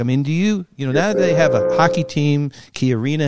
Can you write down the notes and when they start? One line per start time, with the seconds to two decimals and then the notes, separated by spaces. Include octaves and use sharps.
1.10 B1 F3 C5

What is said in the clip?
I mean, do you you know now that they have a hockey team, Key Arena